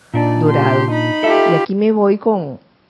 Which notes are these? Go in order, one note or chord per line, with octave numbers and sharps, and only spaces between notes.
A#2 D4 D#4 D5
G4 C6
D#4 B5
F4 G4 A4 E5